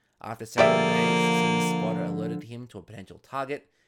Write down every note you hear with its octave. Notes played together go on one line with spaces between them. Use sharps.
D3 F3 A#3 G4 G#4 D5 E5